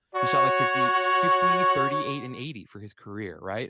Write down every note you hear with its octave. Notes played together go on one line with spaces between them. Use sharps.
F#4 C#5